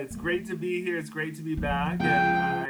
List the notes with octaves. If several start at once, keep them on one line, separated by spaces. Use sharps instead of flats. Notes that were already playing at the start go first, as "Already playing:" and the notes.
G#3 A3
F3
C#2 G5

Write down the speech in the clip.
it's great to be here. It's great to be back, and I